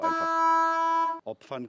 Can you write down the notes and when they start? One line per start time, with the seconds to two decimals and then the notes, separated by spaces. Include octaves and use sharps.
0.03 E4